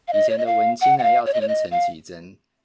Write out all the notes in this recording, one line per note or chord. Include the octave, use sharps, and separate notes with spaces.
F5
D#5
C#5
D#5
F5
F#5
F#5
F5
C#5
D#5
C#5
D#5
F5